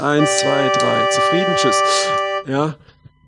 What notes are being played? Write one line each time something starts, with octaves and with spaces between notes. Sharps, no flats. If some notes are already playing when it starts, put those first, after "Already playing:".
G4 D5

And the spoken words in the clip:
Eins, zwei, drei. Zufrieden, tschüss. Ja.